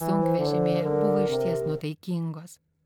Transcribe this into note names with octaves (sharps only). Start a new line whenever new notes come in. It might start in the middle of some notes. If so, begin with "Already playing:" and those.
Already playing: E3
C5
D3
D5
C5
D3 A#4
C3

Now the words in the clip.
sunkvežimėje buvo iš ties nuotaikingos.